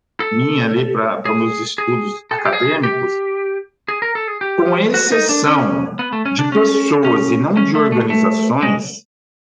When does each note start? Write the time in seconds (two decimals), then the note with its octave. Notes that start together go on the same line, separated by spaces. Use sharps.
0.20 A4
1.25 G#4
1.78 G#4
2.31 A4
2.38 G#4
2.45 G4
2.53 G#4
2.83 G4
3.88 G#4
4.02 A#4
4.15 A4
4.28 G#4
4.41 G4
4.94 F#4
5.12 D#4
5.29 D4
5.47 C#4
5.99 B3
6.13 A3
6.26 C#4
6.39 D4
6.52 C#4
7.05 C#4
7.57 C#4
7.75 A3
7.92 A3
8.10 A3
8.63 G#3